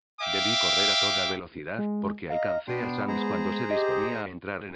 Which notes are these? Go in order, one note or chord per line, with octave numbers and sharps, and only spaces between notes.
E5 F5 G5 D6
G#3
D#5 F5 A#5
B2 B3 D4 G5 C6
G#3 G#4 C5 A#5
G4 D#5